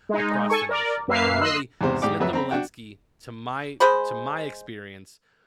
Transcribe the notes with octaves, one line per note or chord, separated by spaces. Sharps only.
G#3 D#4
A4 G#5 C#6
A#4 D5
F#2 A#3 B4 E5 F5 C7
D#5 C6 E6 F#6 C7
E2 G#2 C3 C5
G#2 G4 D5 D6
F2 F#3 B4 E5
C4 A#5 B5
D4 F#4 G5
G#3 G#4 C5 B5